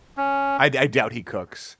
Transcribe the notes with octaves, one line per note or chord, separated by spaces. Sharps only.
C#4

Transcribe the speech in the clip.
I, I doubt he cooks.